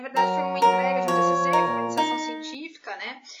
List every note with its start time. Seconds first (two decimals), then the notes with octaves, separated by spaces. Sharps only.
0.16 F#3 A#4
0.62 F#3 A#4
1.07 F3 C#5
1.37 F3
1.53 A#4
1.68 A#2
1.97 D#4